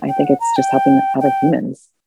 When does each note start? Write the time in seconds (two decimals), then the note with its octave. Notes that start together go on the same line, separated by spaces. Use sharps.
0.08 G5
0.24 F#5
0.40 A#5
0.56 G5
1.20 G5